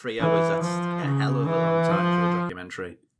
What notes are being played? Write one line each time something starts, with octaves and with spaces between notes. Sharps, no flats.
E3
F3
C#3
E3
F3